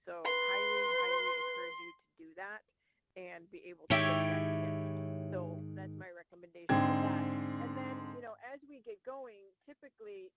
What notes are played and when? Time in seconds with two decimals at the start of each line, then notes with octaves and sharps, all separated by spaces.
0.24 B4 C6
3.90 G#2 D#3 E4 G4 C#5
6.69 G#2 D3 C4 G#6